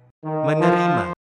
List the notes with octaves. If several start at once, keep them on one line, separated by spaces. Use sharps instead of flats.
D#3
F3